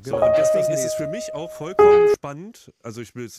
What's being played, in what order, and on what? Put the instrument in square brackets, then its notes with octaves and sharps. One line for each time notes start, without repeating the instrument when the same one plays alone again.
[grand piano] C#5
D#5
G#4